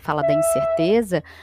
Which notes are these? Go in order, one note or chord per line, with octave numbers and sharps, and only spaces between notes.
E5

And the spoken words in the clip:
fala da incerteza,